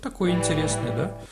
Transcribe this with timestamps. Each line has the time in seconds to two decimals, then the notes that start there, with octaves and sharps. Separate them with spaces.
0.25 A2 E3 G3